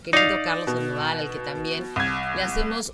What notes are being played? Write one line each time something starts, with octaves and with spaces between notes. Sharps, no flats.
D#4 D5 F5
B2
C2 G#6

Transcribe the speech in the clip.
querido Carlos Sandoval, al que también le hacemos